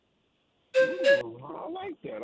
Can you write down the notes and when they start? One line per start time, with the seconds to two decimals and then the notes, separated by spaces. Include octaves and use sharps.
0.75 C5
1.04 C#5